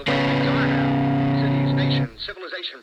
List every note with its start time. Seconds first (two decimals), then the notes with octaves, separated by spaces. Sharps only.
0.08 C#3 B3